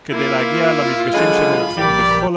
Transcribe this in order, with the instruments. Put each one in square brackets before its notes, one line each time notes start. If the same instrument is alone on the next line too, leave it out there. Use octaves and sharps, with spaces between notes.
[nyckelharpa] A#3 [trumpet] E4 [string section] F4
[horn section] D3 F#3 G#3 [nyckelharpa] B5
[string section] A#1 A#3 B6 [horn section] G3 G4 [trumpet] D5